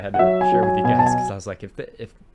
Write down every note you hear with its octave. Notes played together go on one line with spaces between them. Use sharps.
F#5
F#3 E5
G#5
F#3
G#5
B2 G#5
A5
G#5